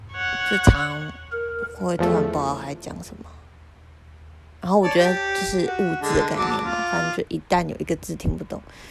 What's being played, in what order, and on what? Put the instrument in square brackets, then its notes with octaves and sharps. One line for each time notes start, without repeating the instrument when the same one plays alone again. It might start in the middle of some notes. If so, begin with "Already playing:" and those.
[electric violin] C#5 F#5
[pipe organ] A#4
[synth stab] E2 F3 A3
[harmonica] C#5 D5 A5
G4
F#4
D3 G#3 D4
F#3 A5 D6
F4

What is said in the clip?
就常会突然不知道还讲什么。然后我觉得就是物质的概念嘛，反正就一旦有一个字听不懂，